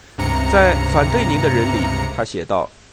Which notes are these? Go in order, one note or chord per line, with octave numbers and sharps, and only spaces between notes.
C#2 G2 C3 A#5 C#7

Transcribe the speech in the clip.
在反对您的人里，他写道